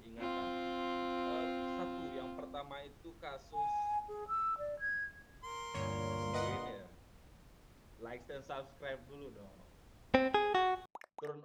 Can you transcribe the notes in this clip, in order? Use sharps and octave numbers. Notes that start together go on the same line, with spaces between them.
C4 F4
G#5
G#4
E6
D5
G#6
A#4 C6
D2 G2 A#2 C#5
B4 D#5 F#5
C4
G#4
F#4